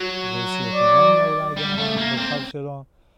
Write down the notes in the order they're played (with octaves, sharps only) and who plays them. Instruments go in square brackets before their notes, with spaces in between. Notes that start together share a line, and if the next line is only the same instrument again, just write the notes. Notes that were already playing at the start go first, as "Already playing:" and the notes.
Already playing: [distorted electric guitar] F#3
[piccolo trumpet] D5
[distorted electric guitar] G3
A3
A#3
C4